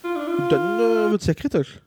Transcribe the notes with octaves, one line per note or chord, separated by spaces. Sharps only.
F4
D4
F4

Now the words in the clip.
Und dann äh, wird es ja kritisch.